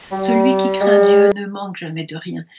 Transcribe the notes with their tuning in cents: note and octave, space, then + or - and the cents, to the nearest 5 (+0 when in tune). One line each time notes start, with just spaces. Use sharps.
G3 -30
G3 +45